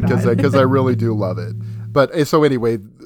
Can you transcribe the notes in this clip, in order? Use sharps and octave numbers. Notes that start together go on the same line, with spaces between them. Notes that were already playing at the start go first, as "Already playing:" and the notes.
A2 F3 F#3